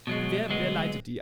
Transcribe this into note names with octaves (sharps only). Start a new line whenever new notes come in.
B2 F#3 G#3
D2 F#3 G#3 B3